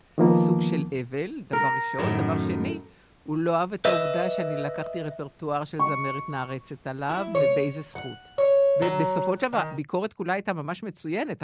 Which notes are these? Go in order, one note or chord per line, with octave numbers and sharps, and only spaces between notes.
D#3 F3 A#3 B3
A#4
F#2 A2 D#3
B4 D#5 E5
C#6
E4
C#5
F#5
C#5
F#3
D#3